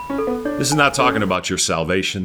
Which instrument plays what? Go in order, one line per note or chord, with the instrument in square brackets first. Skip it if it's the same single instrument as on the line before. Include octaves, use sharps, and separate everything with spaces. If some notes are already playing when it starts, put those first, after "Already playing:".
Already playing: [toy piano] B5
[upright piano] C#4
[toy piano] A4
[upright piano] B3
[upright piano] D4 [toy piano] C#5
[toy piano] G#5
[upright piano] C#4 [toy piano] A4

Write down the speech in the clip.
This is not talking about your salvation.